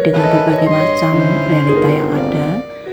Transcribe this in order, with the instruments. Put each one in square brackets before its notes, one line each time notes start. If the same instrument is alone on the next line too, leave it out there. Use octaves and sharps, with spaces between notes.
[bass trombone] E3 [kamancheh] A4 [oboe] B4
[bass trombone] G2 [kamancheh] C#5 D#5 [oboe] C6
[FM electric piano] D3 D#4 [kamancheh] C#4 C5 [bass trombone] E4
[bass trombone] G1
[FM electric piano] C4 F5 [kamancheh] D5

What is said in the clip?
dengan berbagai macam realita yang ada